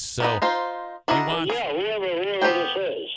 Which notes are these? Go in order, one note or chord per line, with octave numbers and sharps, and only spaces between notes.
B3 D#4 B4
D#4 F4 C5
D4 E4 F#4 A#4 D#5
G#4
B3 G4 A4 C5 G5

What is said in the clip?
So he wants Yeah, whoever whoever this is.